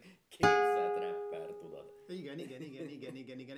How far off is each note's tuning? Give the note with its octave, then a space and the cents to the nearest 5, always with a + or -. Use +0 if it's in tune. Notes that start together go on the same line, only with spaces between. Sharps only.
G#4 -15 F#5 -35